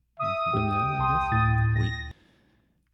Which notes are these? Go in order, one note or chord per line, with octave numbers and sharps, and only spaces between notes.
E5 D#6
D#2 G4 G5
C2 A5 C6
D2 A2 A6
A#6